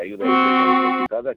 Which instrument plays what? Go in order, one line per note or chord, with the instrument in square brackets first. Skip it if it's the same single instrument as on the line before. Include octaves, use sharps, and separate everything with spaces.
[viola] C4 F#4